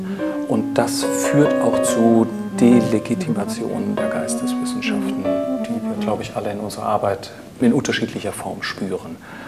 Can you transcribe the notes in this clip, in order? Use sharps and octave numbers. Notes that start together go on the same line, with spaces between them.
D#4 C5 D5
D4
C#4
B4 C#5
C#5 D#5
C4 C#5 D#5
C#5 D#5
B3 C5 D5
G#3
G3
C5 D5
F#3
D#3
G3
A3
A#3
A#3
G#3
A3 C#5 D#5
A#3
A#3
B3
C4
C#4 D5 E5
C4
A3
A#3
A3
G#3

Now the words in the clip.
Mhm. Und das führt auch zu Delegitimation der Geisteswissenschaften, mhm. die wir, glaube ich, alle in unserer Arbeit in unterschiedlicher Form spüren